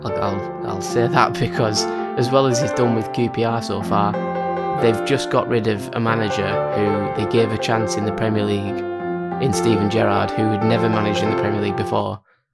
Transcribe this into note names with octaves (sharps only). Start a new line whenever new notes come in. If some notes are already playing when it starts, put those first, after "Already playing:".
Already playing: D2
A4 D5
F3 G4 C5
F3
G4
G4
F2 F4
F2
A3 G4
F4 A4
A3
G4
C3
D4 D5
C5
A4
C3 G4
C3
A3
F2
F2 G4 C5
G4 C5
F3
G4 C5
D4 F4 A4
D4
C3
C3
D3 G4 C5
G4 C5
D2
A4 D5
D2 G4 C5
A4
G4 C5
D2
F4 A4
C4 G4 C5
G4 C5
F3 A4
G4 C5
G2 F4 A4
C4
C4 F4
F2 F4
F2 G4
F4 A4
C4
A4
G4
D4 F4
A4
G4
D4
G4
F2 A4
C5
F4 A4
F3 G4 C5
C5
C3 F4 A4
G4
F3
G4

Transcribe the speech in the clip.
I'll, I'll I'll say that because as well as he's done with QPR so far, they've just got rid of a manager who they gave a chance in the Premier League in Steven Gerrard, who had never managed in the Premier League before,